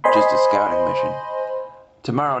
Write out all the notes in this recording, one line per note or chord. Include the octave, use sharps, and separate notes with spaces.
C5 D#5 G#5 B5 C6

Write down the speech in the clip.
just a scouting mission. Tomorrow